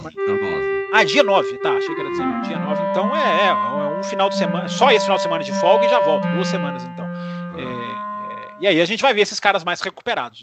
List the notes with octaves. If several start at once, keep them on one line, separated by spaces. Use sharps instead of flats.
G4
G4
G4
E4
F4
C4
A#3
G3
F3
G3
G#3
G3
G3
F3
G3
G3
F3
F3
G#3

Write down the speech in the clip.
9, dia 9. Ah, dia 9, tá, achei que era 19. 9. Dia 9, então é, é, é, um final de semana, só esse final de semana de folga e já volta, duas semanas então. É. é. É, e aí a gente vai ver esses caras mais recuperados.